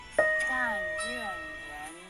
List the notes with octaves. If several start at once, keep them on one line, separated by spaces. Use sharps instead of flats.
D#5 A#6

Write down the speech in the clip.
但愿人